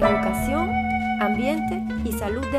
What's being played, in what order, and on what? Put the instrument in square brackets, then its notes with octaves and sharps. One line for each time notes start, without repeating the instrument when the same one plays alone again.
[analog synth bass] A3 [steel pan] D5 E5 B5 [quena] F#5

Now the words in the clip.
educación, ambiente y salud de